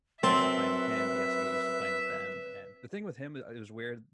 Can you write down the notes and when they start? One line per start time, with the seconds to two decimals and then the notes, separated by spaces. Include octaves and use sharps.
0.23 F#2 C4 B4 E5 A5 C6